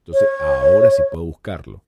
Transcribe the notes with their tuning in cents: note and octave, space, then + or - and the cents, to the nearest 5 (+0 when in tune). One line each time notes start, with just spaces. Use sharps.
C#5 -20